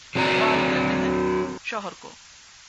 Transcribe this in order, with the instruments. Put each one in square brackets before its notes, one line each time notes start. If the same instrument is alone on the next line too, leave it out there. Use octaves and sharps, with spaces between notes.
[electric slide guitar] F#3 C4 F#4 D5 A#5